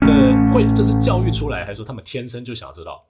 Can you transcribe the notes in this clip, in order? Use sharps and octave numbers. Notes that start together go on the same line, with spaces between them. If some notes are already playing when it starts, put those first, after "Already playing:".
A1 F#3 A3 C#4